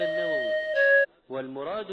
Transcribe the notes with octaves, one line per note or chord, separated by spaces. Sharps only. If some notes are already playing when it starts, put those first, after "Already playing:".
Already playing: D#5
C#5